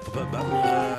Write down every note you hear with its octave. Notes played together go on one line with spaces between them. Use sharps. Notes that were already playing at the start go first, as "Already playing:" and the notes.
Already playing: C5
F#1
C4 A#4 A#5
G4 G5
C4 F#4 F#5
G#4 G#5